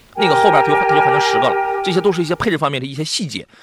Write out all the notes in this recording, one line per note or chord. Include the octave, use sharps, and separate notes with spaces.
G4 A#4 G5 G#5